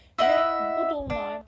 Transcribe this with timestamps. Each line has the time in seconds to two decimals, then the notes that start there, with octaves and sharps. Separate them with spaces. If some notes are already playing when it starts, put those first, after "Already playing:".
0.18 E4 D#5 E5 F#5
1.10 D4